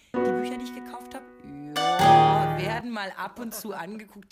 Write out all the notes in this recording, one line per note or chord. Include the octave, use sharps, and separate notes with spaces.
B3 F#4
D5 F#5
D#2 A#2 G4 G#4 D#5